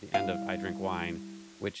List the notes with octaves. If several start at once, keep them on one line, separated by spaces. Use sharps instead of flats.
G3 E4 F5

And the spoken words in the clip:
the end of I Drink Wine, which